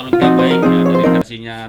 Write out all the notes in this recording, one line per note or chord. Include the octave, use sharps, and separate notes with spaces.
F4
F3 C4 D#4 F#4
C5
A#4
F3 C4 D#4 G#4
C#5
C5
F3 C4 D#4 A#4